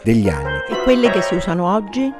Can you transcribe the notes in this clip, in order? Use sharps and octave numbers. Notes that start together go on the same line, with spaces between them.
A#4
C5
F4 F#4 B4 E5 B5
C5 C#5 D#5 E5 G5 A#5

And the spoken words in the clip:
degli anni. E quelle che si usano oggi?